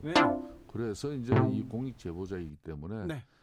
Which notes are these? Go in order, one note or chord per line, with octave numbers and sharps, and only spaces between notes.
C4 D4 E4 F4
A2 C3